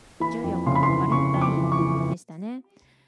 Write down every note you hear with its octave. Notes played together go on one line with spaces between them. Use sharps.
E3 B5
F2
C#3 C6
B5
C6
E3
C#3 C#6
F2
D6
E3
C#6
E3